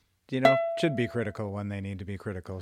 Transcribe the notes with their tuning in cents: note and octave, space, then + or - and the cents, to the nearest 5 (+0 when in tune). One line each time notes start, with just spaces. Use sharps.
E5 +25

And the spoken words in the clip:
you know, should be critical when they need to be critical.